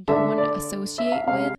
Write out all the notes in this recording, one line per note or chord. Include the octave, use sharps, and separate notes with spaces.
D3 A3 D4 E5
D5
E5
F5
C3 G#3 C4 F5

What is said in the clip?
don't want to associate with.